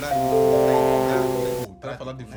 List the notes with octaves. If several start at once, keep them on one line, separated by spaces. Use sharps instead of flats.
C3 F5
A4
D5
A5
E5
F#4
B4